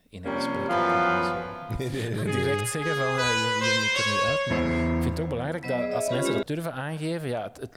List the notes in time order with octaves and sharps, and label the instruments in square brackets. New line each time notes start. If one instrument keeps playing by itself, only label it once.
[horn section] C3 F3 G3 A#3 C#4
F#2 E3 F3 B3 C#4 B4
[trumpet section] G#4
G#4
B4
C5
C#5
[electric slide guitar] E2 B3 E4 C5
[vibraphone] F#3 B3 C5 D#5 E6
G#4 D5 D#5
C#5 D#5 E5
C#4 F4 G4 B4 C5 B5
G#3 C4 E4 G4 G#4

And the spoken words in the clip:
in een gesprek, hè, ik ga dat niet zo direct zeggen van eh, je, je moet er nu uit. Maar ik vind het ook belangrijk dat als mensen dat durven aangeven, ja, het, het